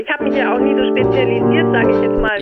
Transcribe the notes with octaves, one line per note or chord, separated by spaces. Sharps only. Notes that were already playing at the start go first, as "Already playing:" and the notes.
A3 D4 G4
A3 D4 G4
A#2 F#3 A#3 D4 G4
A#2 F#3 A#3 D4 G4
G3 D4 A4 C5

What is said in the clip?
ich habe mich ja auch nie so spezialisiert, sage ich jetzt mal.